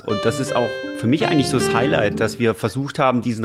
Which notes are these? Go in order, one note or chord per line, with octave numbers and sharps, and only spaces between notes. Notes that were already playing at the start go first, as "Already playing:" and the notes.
G4 D5
D3
G4 C5
G4
D4
D4
D3 F4
E1
A3 G4
E1
D3
A3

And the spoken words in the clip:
Und das ist auch für mich eigentlich so das Highlight, dass wir versucht haben, diesen